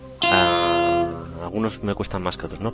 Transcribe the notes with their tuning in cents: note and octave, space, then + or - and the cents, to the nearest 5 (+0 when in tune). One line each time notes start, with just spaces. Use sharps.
F4 -20